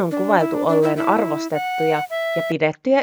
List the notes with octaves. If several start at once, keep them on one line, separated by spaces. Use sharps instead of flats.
D4
E4
D4
D4
E4
E4
F#5
E5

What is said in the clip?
on kuvailtu olleen arvostettuja ja pidettyjä